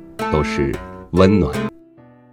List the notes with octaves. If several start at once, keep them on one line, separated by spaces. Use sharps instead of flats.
A3 A4
F#2
A4
C3 G#3 A3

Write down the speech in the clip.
都是温暖。